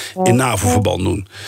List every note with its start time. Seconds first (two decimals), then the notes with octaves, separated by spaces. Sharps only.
0.17 F#3
0.64 B3